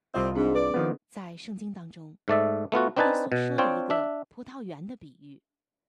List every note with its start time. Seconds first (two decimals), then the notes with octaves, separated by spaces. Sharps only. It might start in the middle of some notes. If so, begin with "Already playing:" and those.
0.14 C2 G3 C4 F4 D#5
0.35 G#2 C4 D4 G#4
0.55 B4 D5
0.74 D#3 F3 B3
2.28 G#2 A3 D5 E5
2.72 A3 B3 F4 F#4
2.97 C4 D4 D#4 B4 G#5 A5
3.32 B2
3.58 C4 D4 F4 C#5 G5
3.90 D4 E5